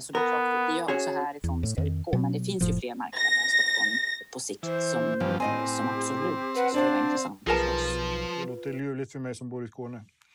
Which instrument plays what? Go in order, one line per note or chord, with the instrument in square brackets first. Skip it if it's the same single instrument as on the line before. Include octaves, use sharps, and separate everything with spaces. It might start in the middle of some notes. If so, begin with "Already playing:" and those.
[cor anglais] B3 [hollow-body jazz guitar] A#4
[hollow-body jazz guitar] C#4 F#4 G#4
[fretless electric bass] E2
A2
F2 D#3
B2 F#3
F1 A2 F3
[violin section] A#6
[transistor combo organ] E3 [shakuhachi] C5
[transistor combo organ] G2 F3 [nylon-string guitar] E3
[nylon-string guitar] A2 D#5 G#5 [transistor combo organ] C4 [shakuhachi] G4
[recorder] B4 [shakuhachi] F#5
[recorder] D4 [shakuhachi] C5 [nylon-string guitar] D5 F5 F#5
[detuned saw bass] B1 [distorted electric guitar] F3 [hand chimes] F4 B4 [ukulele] G#4 A#4 A5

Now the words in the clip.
Så det är klart, det är också härifrån vi ska utgå. Men det finns ju fler marknader än Stockholm på sikt som, som absolut skulle vara intressanta för oss. Det låter ljuvligt för mig som bor i Skåne.